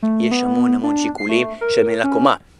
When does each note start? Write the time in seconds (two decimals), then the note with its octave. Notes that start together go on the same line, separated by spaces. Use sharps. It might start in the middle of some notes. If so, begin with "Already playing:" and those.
0.03 A3
0.31 B3
0.83 D4
1.18 C7
1.29 A3
1.61 A#4
2.04 C#4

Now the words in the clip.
יש המון המון שיקולים של מנהל הקומה.